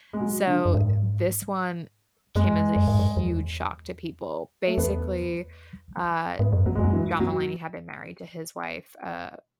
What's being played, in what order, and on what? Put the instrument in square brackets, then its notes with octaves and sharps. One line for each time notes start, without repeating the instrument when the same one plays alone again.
[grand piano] G#3
F#3
D3
[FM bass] F#2
G#2
[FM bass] F#2 [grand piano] G#3
[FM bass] F#2
G#2
F#2
E2
[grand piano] A3
[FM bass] E2 [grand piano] B3
[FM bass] G#2 [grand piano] B3
[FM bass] F#2
[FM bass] E2 [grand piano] F#3
[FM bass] F#2 [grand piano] G#3
[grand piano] F#3
E3
F#3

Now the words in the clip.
So this one came as a huge shock to people. Basically, uh, John Mulaney had been married to his wife, uh,